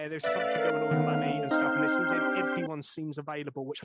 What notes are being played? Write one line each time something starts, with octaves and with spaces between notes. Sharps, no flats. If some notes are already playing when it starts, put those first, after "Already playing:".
A3 C#4 B4 D5 E5 F5
A#4
D#3 B3
C4 D#4 C5 F6
D4 G4